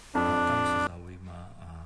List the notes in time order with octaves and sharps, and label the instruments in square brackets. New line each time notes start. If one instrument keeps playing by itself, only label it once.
[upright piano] F2 [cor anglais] D4